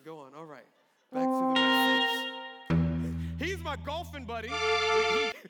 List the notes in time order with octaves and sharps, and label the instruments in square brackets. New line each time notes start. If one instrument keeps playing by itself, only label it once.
[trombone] C4
[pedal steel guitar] A#4
[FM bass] E2
[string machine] A4 F5 D6